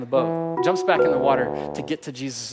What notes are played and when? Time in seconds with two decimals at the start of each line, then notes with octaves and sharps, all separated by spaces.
0.15 E3
0.57 F4 F#4
0.95 D2 F#4 B4